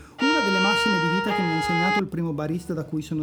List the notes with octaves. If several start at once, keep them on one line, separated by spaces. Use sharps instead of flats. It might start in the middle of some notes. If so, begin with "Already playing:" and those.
A#4
G#4